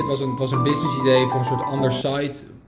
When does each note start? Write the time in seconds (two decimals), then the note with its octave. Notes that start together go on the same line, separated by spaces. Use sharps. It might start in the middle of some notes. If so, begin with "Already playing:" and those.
Already playing: B3 D4 B5 C6
0.53 E3 B3 D4 D6
0.69 C6
0.85 B5
1.00 B5
1.16 A5
1.32 G5
1.47 A5
1.62 B5
1.78 B2 G3 C4 E5